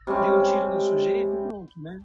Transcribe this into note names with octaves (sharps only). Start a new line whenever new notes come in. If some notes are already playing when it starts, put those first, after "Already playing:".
C3 G3 G#3 C#4